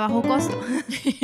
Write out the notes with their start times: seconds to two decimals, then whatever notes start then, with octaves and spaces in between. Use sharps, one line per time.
0.09 C#4
0.16 B2
0.24 D4
0.38 A#2 E4
0.49 B4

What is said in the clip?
bajo costo.